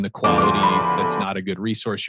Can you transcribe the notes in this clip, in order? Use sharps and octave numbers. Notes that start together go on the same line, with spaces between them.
E2 D3 F3 D6
D6
C6
B5